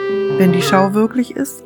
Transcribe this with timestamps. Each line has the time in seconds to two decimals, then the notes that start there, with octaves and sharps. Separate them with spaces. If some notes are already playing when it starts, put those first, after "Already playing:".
Already playing: G4
0.09 G#3
0.29 C#3
0.47 C#3
0.61 A#4
0.67 C#3 G#4